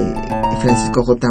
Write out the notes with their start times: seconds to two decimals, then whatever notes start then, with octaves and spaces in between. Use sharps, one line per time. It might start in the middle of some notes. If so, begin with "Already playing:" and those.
Already playing: A2
0.16 A5
0.30 A2 A5
0.43 A#5
0.68 A2 A5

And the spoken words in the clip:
Francisco J.